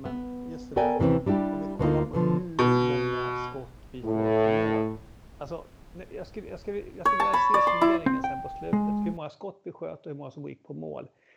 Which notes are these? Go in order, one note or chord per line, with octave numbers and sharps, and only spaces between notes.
B3
B3 A4 A#4 D5 G5 G#5
D#2 C3 E3 A3 C4 C#4
G3 D4 E4 F#4 G4
D2 D3 A#3 C#4 D#4 F4
B2 D3 F3
B2
A2
C#5
A5
B5
D5
C6
E4
C4
G5
G#3